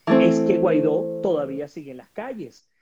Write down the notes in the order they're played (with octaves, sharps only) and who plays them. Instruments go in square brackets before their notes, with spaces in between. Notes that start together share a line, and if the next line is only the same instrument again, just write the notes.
[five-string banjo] E3 A3 C4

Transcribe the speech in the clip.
es que Guaidó todavía sigue en las calles.